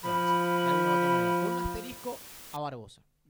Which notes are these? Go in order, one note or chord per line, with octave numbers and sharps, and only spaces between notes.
F3 B5